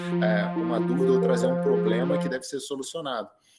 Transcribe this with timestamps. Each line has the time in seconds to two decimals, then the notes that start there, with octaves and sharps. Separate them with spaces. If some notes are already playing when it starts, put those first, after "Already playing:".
Already playing: F3
0.12 F4
0.56 E4
0.78 F4
1.00 G4
1.22 A#4
1.43 C5
1.66 G#4
1.87 F4
2.10 C5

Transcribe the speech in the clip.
é, uma dúvida ou trazer um problema que deve ser solucionado.